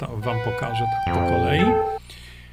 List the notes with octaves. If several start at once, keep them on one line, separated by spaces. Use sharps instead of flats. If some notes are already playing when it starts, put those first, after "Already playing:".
B4 F#5
G5
F2
A4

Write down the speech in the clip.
wam pokażę tak po kolei.